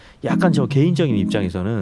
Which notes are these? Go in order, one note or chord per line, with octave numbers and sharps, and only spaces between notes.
F3 G#3 C4 D#4
C#3
F3 G#3 C4 D#4